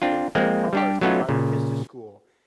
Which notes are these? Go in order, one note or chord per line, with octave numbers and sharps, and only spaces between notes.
C4 D4 F4
F3 G#3 A#3 C4
G3 D4 G4
F#3 A3 B3 C#4 D#4 F4
A#2 C#3